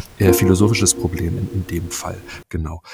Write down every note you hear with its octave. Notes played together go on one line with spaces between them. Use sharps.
B3 C#4 F4 A#4